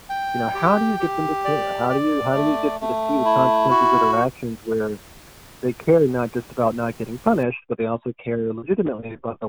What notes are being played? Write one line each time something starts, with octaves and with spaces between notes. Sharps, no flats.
G5
G4
G4
D5
D5
A3
A3
E4
F#4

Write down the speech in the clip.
you know, how do you get them to care? How do you how do you get them to see the consequences of their actions where they care not just about not getting punished, but they also care legitimately about the